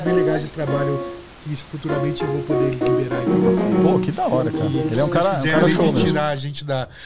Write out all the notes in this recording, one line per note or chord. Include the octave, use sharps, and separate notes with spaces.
D#4 F#4
C#4 F4
C#4 F4
F4 G#4
D#4 F#4
D#4 F#4
C#4 F4
D#3 F#3
F#3 A#3
F3 G#3
D#3 F#3
D#3
D#3
D#3
F3
D#3 F#3
F3 G#3
D#3 F#3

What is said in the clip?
bem legais de trabalho que futuramente eu vou poder liberar aí pra vocês. Pô, assim. que da hora, cara. Que, Ele é um cara, um quiser, cara além show de mesmo. tirar a gente da,